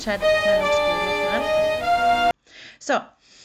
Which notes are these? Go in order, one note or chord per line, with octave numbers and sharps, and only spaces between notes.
D4 G#4 D#5
D5
D#5
B3 D#4 F#4 F5